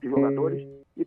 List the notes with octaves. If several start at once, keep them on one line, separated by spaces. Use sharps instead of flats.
C#3